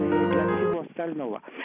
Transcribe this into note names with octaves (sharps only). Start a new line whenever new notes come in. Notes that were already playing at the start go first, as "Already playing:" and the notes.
Already playing: G2 F3
A#4
C5
G#4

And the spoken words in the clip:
и для всего остального.